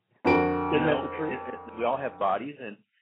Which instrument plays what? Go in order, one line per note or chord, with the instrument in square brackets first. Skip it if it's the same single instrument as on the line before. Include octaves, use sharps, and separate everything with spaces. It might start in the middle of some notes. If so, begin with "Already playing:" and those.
[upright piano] F2 D3 F#4 A#4 D7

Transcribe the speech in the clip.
You Isn't know, that the truth? it- it- we all have bodies, and